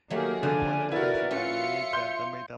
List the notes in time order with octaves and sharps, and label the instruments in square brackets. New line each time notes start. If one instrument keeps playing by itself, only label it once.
[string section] D#3 A#3 G#4 [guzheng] F#3 A3 [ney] G4
[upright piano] D3 [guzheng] F3 [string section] D4 [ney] G#5
[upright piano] E4 F#4 [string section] A#4 B4 [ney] D5
[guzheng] C#4 [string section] F4 C#7 [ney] E5
[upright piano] C6 G6